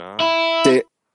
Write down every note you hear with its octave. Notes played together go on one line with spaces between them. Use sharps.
E4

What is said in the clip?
se